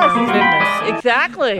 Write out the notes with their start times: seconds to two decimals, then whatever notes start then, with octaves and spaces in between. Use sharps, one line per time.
0.02 D6
0.15 A#3 B3 G#4
0.27 G3 F4 F#4
0.41 G5 B5
0.60 G#3 D5 D#5
0.80 E4 G#4 A4 D#5